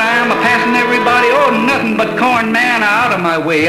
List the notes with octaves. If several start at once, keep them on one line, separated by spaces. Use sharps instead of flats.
A3 B3 B4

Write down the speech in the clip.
I'm a passing everybody. Oh, nothing but corn, man, out of my way.